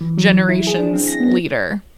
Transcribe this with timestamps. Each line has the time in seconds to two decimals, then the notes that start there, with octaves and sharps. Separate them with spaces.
0.01 E3
0.18 F#3
0.49 E4
0.67 G#4
0.78 D4
0.93 C4
1.07 A#6
1.20 B3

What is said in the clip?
generation's leader."